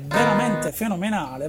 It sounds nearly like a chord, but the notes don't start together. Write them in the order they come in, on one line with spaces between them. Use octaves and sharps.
F4 D#4 B3 D#3